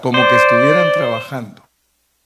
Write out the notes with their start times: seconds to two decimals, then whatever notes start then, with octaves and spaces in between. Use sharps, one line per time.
0.14 C5 D5